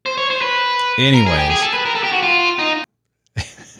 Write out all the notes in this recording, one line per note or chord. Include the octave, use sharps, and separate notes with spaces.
C5
C#5
C5
B4
A#4
G#4
G4
G#4
A4
B4
A#4
A4
G4
F#4
F4
D#4